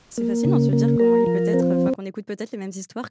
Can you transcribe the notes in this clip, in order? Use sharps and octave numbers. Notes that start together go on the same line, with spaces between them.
A#3
C#3
A#3
A#4
F3
C4